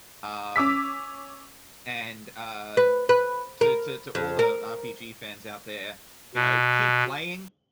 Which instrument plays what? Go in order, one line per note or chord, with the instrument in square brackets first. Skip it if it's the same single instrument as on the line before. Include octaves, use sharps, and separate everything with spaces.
[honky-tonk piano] C#4 D6 E6 B6
[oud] B4
B4
A#4
F2
A#4
[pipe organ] B2